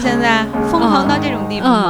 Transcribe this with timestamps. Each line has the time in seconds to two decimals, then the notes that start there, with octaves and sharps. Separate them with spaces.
0.02 D#2 C#3 G#3
0.53 D#2 C#3 G#3
1.04 G#2 D#3 G#3 D#4